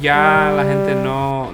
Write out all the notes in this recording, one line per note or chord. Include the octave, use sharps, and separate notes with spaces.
G3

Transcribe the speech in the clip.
Ya la gente no.